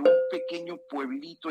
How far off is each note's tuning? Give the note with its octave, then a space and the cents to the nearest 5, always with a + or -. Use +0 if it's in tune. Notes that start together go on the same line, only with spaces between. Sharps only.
C5 -20